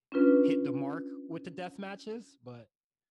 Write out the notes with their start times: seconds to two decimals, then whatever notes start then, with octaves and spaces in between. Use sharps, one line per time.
0.12 C#4 D4 F4 B4